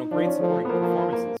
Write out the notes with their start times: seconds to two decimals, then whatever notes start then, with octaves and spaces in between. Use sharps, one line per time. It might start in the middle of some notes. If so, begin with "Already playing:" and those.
Already playing: D#4
0.11 F3 D4
0.26 C#4
0.40 F3 A3
0.65 B3
0.69 F3 A#3
0.84 A#3
0.98 A#3
1.13 A#3